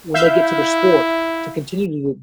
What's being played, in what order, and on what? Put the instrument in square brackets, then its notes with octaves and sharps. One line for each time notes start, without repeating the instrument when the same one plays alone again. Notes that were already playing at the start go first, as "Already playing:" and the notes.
[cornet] E4 [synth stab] E5 F5 G6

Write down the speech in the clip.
when they get to their sport to continue